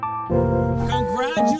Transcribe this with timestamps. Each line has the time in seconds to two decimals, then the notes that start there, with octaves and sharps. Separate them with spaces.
0.03 A5 D6
0.30 A1 F2 C3 A#3 F4 B4 C5
0.92 B4 A5
1.37 G#3 A#3 D#5 G#5